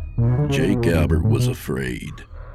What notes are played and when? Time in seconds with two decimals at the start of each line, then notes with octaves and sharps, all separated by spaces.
0.18 A#2
0.28 B2
0.38 D3
0.49 C#3
0.59 C3
0.69 B2
0.78 A#2
0.94 F2
1.09 E2
1.24 A2
1.39 B2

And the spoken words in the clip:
Jake Albert was afraid.